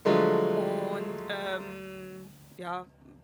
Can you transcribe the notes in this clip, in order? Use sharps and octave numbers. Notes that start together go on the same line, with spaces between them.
D3 F3 F#3 G#3 A3